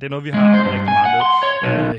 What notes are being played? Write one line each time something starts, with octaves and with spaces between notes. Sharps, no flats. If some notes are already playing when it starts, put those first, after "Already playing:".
G#3
C5
G2
G#5
F#5
C6
C#5
B1